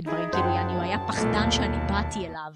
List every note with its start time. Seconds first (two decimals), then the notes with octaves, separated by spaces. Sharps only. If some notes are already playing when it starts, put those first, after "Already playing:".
0.06 D#4 E4 G#4 D#5
0.33 F#2 C5 F#5 G5 A5
1.17 B1 A#2 A3
1.31 D#2